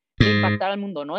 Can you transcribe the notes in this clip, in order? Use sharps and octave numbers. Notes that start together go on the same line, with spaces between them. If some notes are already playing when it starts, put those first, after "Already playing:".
G#2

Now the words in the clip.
de impactar al mundo, ¿no?